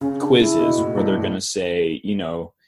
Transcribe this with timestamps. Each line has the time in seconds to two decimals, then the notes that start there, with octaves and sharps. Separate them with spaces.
0.01 C#3 C#4
0.20 D4
0.40 E4
0.59 B2
0.78 A2
0.98 G2
1.18 A2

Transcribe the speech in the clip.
quizzes where they're going to say, you know,